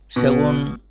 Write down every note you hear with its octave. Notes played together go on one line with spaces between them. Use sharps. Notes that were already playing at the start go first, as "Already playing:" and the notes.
B2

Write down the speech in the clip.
según